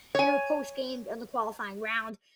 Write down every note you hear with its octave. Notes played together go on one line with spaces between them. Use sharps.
C#5 G#5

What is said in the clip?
in her post game in uh, the qualifying round.